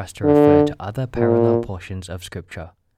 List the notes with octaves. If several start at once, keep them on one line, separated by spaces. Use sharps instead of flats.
D3
A#2